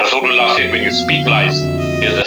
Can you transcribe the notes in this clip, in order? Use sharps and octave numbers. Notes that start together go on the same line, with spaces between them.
F#3 E5
F#3
F2
B3 F5
F2
D3
D3 E5
F#3
F2
F2 D#5
F#3